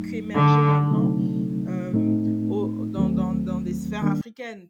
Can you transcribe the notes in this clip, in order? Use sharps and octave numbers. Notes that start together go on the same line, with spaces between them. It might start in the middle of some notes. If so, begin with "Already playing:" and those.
Already playing: G2 F#3 A3 D#4
D3
C3 F#3 A3 C4 D#4
A2 A3 C4 D#4
D#2 D#3 F#3 A3 C4
D#3 G3 A#3 D4